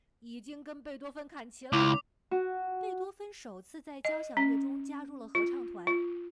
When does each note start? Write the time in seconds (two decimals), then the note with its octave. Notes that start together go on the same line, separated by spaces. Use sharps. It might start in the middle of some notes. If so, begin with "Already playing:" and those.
1.73 C#2 E4 D6
2.31 F#4
4.05 D#5
4.37 C#4
5.35 F4
5.87 F4